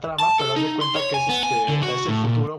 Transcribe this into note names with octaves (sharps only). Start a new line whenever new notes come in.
A5
A4
D#4
C6
C#5
G#5
B3
G#5
D3
F#4
A2
A#2